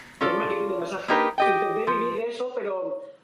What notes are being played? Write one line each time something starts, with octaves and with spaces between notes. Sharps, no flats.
C#4 F4 A4 D5
A#3 D4 D#4 G4 A#4 B4
G4 D#5 G5
F3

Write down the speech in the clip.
del marketing de masaje. Intenté vivir de eso, pero